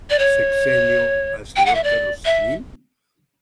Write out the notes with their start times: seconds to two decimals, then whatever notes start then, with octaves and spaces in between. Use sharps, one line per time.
0.10 D5
0.18 C#5
1.56 G5
1.65 F#5
1.74 E5
1.83 D5
2.25 E5